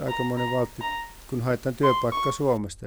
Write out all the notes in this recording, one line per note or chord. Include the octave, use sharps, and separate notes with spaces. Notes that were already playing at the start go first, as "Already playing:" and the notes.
A#5
A#5
A#5
C6
C#6